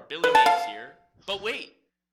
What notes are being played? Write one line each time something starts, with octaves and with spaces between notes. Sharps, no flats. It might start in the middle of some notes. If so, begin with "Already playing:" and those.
B4
A5
F5